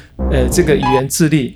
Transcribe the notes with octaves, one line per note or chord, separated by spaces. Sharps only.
C2
G1
G#5 B5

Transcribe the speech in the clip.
呃这个语言智力。